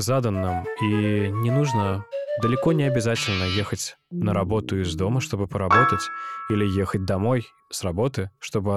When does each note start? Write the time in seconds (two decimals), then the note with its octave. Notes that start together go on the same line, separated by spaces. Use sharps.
0.35 E5
0.47 F#5
0.64 A4
0.77 B5
0.91 G#4
1.03 C5
1.17 A4
1.34 C#6
1.48 E5
1.66 A#5
1.84 A#4
2.12 C#5
2.27 D5
2.41 D6
2.55 C#5
2.67 F#4
2.83 D5
3.17 D3
4.12 F3
4.44 B1
4.83 D#3
5.71 C#6 E6 G#6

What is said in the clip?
заданным, и не нужно, далеко не обязательно ехать на работу из дома, чтобы поработать, или ехать домой с работы, чтобы